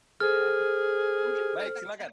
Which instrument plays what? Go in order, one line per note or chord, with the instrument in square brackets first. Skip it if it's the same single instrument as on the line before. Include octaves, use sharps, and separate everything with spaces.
[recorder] G#4 [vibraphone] A4 C5 [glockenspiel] F6